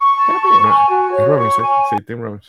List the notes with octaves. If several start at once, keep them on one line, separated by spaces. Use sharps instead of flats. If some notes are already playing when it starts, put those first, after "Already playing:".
Already playing: C#6
A5
C#6
G#5
F#4
C#5
C#6
G#5